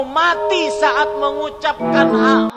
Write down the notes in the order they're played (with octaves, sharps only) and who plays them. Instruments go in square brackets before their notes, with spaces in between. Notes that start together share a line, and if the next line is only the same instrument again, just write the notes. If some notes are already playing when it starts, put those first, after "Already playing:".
[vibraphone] G#4 D#5 A#5
[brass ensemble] B2 E3 [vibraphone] A#3
[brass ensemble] A3 [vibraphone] E4 C6